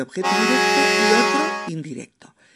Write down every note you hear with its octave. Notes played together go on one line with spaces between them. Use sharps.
F#3 G#3 C#4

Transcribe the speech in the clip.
objeto directo y otro indirecto,